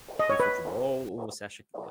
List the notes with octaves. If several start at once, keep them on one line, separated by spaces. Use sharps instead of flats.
D#5
C#5
B4